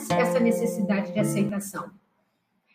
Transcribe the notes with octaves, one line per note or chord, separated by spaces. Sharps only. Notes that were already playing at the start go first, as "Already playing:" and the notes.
Already playing: A3
F3
D3 A3 E4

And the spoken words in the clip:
essa necessidade de aceitação.